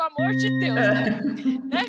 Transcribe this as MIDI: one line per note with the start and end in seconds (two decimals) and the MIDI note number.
0.18 1.05 48
0.18 1.05 60
0.18 1.05 94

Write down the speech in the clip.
amor de Deus, né? né?